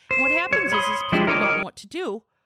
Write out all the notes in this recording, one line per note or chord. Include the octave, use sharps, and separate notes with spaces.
C5
C#5
C#5 B5 C6 D#6
F3 G#3 D4 E4 G4
A#4 C#5 D#5 D6